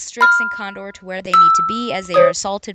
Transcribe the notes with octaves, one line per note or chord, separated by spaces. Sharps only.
B5 F6
E6
C5 C#5 D#6